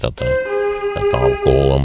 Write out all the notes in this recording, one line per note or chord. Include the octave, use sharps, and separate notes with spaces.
C5
G#4